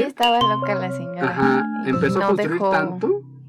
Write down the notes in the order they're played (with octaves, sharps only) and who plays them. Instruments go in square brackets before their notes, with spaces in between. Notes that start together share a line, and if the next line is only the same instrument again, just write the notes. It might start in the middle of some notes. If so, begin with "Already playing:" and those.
[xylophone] F7 F#7
[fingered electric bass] C3 [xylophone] C6
[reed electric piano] C#5 F6
[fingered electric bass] A3 D4 [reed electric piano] G#5 F6 G#6
[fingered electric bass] G2 F3 [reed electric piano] B2 C5 E6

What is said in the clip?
sí, estaba loca la señora. Ajá, y empezó a no construir dejó- tanto